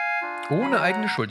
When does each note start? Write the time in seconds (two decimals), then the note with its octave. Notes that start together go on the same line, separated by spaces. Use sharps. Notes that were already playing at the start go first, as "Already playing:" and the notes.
Already playing: F5 G#5
0.22 D4 F4
0.62 F#3 B5
0.71 A#5
0.80 G#5
0.89 F#5 A#5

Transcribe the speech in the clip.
Ohne eigene Schuld.